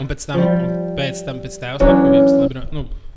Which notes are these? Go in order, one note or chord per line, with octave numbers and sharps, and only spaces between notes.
F3 G3
E3 F#3 C#4 D4